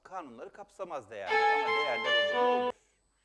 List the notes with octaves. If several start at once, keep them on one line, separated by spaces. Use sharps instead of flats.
A4 G#5
C6
D5
B3